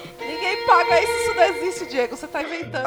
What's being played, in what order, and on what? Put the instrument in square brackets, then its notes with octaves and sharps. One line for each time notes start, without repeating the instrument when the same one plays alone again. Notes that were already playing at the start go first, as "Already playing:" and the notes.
[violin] A#4 C7